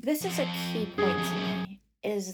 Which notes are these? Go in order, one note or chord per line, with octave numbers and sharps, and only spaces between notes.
F2
F#2 G#4
F2
F2
F#2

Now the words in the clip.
This is a key point to me is hmm.